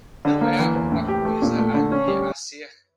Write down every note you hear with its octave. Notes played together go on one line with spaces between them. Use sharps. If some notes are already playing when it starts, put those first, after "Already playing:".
D3
A#3
E3
E2
A2
G4
A3
A#2
A3
D3
C#4
G3